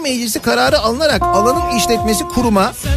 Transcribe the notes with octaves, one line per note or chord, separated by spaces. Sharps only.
F4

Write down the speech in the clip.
meclisi kararı alınarak alanın işletmesi kuruma